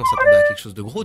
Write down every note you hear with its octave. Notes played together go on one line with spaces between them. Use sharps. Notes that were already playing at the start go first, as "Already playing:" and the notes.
C6
B5
D6
C5
D5